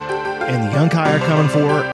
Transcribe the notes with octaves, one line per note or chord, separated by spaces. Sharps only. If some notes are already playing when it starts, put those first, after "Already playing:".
Already playing: D2 D3 A3 D4 A4 C5 A5 C6
G4 G5
G4 G5
F4 F5
D5
C2 C3 G3 D5
C5
D5
D5
G4 G5